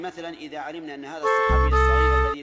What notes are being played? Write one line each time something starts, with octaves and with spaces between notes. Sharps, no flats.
A4 C5 C#6
C2
A4 D#6